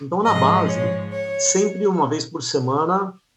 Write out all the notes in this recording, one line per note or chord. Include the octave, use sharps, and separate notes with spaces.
G#2 F3 G#3 D#5
C#5
C#5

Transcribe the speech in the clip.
Então, na base, sempre uma vez por semana,